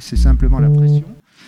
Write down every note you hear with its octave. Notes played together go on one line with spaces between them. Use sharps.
A#1
F#1
D3